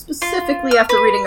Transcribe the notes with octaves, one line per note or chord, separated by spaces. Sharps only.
F4
F6
B4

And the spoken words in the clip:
specifically after reading